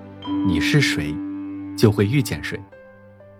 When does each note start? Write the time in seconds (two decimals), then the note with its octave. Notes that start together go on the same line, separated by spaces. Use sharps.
0.22 G2 B5 G7